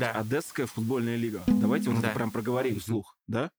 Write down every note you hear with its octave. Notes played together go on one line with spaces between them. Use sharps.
G#3 B3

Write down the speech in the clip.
Да. Одесская футбольная лига. Давайте вот Да. это прям проговорим вслух, да?